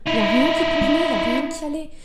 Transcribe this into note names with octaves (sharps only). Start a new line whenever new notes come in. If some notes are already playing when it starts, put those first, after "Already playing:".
D#4 E4